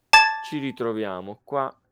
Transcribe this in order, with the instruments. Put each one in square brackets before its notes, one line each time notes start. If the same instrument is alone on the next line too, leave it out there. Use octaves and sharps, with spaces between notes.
[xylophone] A5 D6 G#6 A6